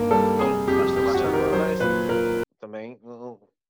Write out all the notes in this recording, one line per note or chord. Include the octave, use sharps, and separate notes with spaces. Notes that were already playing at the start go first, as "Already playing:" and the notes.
Already playing: G2 D#3 A#3 A#4
G3 A4
C3 G#4
F2 G4
F2 G4
F#4
D#3
A#4
F#3 C5
A#2 B4
A#2 A#4